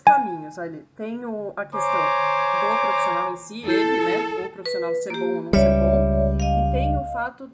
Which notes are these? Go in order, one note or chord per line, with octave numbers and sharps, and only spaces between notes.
G#5
C5 C#5 G#5 A#5 D6
E4 A4 G6 C7
B4
A#3 G4
C#2 G3 C#5 D5 E5
D#5 F5